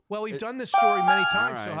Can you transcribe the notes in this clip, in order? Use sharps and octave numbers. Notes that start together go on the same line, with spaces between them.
F5 G5 D6
G#5 F6 G#6